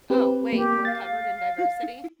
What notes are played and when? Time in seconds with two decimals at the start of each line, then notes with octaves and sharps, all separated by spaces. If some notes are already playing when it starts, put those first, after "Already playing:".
0.10 C4 G4 B4
0.53 A#3 G4
0.85 F5 A6